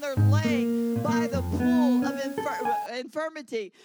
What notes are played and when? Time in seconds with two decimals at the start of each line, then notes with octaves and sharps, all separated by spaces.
0.17 G#2
0.45 A#3
0.96 A#2
1.08 A#3
1.33 F2
1.60 B3
2.02 C#4
2.38 A4
2.65 G#5